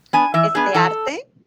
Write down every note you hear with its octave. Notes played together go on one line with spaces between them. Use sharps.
B3 D4 G#5
E3 E5
B3 D4 G#4
E3 A4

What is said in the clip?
este arte,